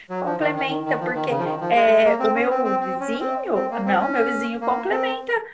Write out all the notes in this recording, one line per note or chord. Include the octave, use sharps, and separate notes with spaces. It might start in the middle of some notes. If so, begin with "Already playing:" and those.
F#3
F3
D#3
D#3
D#3
D#3
F3
D#3
C#3
F3
D#3
F3
G#3
G#3
A#3
C4
C#4
C4
C4
C4
C#4
C4
C4
A#3
C4
C#4
A#3
C4